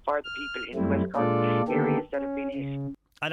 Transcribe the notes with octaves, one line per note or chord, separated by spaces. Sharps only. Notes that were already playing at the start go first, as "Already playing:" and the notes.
F6
F#2 G3 A3 C4 E4
A#2 G#3 D4 F4 A4 D5
D3 D#3 A#3 B3 G4 A4
C#4
C#3